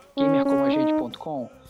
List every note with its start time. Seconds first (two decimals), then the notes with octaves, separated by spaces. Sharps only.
0.17 C#4
0.45 C#4
0.73 D#4